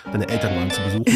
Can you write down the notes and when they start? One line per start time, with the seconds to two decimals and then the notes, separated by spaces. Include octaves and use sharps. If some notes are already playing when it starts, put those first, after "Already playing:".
0.05 G3 C#4 A#4
0.31 F4 G#4 D#5
0.48 F#3 C4 F#4
0.70 A4 B4 D5 A5